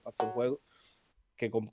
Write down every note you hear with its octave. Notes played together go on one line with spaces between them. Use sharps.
F#3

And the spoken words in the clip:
para hacer el juego, que,